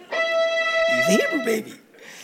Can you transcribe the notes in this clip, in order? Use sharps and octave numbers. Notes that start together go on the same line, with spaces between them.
E5 B6